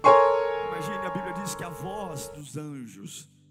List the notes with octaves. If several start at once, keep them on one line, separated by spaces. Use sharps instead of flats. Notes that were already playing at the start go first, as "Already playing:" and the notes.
A4 A#4 C#5 G#5 C6 C#6